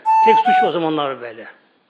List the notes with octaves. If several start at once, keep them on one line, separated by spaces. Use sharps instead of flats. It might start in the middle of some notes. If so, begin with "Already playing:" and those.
A5
F#5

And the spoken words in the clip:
tek suç o zamanlar böyle.